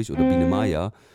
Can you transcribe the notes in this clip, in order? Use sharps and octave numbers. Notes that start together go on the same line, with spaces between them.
C4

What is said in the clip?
ich, oder Biene Maya,